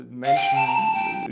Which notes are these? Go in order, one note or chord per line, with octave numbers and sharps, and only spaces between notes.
F5
G5
A5
A#5
A5
G5